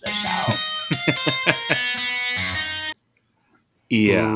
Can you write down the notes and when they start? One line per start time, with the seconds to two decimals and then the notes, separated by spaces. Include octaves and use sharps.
0.07 G#3
0.27 F#3
0.43 D#5
0.93 F5
1.17 C5
1.49 A#4
1.70 B3
1.98 B3
2.36 F#2
2.55 D#4